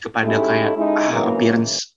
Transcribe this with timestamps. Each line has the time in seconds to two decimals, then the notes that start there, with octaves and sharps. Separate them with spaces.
0.23 G#3 C#4 D#4 E4 G4 A4
0.76 G#3 D#4 E4
1.11 C#3 E3 F#3 A#3 B3 A#4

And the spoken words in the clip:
kepada kayak ah appearance